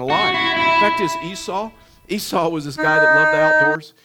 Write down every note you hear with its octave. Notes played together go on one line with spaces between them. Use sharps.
F#4
E4
E4
D#4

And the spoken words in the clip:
alike. Fact is, Esau. Esau was this guy that loved the outdoors.